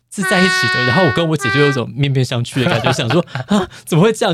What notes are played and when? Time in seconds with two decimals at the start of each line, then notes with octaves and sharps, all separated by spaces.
0.24 F#4
1.41 G4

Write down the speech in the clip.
是在一起的，然后我跟我姐就有种面面相觑的感觉，想说啊，怎么会这样？